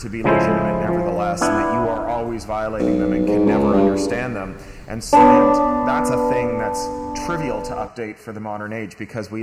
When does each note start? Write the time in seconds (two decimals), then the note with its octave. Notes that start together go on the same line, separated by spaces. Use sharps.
0.24 C#3 F3 G#3 E4 A4 C5
0.88 F3
1.41 B3 D4 E4
2.80 B1
3.27 G#2
3.46 C#2
3.73 G2
5.13 B3 D4